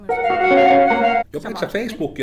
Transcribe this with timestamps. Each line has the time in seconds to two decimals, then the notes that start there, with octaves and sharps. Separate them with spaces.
0.09 A#4 F#5
0.24 F5
0.30 F#4
0.40 F#5
0.51 C#4
0.56 F5
0.70 C#4
0.86 A#3 F#5
1.02 F5